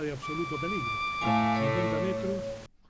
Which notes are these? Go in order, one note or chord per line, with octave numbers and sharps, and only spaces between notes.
D6
A2 A3 F5 G#5
C#5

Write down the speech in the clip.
de absoluto peligro, 50 metros,